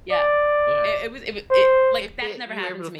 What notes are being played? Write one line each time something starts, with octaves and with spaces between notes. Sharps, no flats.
D5
C5